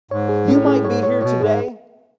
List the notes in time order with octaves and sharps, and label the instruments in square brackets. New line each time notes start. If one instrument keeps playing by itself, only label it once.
[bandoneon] G#2 [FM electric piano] C#5
[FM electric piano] G#4
[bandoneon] A2 [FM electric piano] C#4
[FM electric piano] G#4
[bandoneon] G#2 [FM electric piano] C#5
[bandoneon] A2 [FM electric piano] C#5
[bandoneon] B2 [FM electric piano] C#5
[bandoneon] G#2 [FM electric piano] G#4